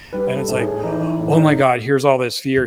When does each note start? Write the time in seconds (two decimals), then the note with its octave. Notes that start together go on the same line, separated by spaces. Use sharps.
0.13 G3 B4
0.37 A4
0.48 A2
0.60 G#4
0.83 E3 D#4
1.07 E4
1.20 A2
1.31 D#4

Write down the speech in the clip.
And it's like, oh my God, here's all this fear.